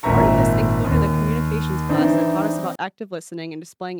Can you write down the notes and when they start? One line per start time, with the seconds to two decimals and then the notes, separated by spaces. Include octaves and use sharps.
0.03 G#1 A#2 C4 E5 A#5 C#6
0.84 D#2
1.89 E3 C4 D4 D#4